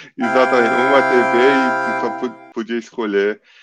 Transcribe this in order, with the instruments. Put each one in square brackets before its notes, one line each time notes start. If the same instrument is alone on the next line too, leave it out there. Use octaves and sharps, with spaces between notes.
[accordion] C3 E4 F5 G5